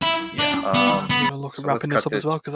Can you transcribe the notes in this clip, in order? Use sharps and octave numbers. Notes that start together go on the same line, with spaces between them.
E4
D4
B3
B3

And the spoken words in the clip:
Yeah, Um, I'm gonna look at so let's wrapping this cut up as well because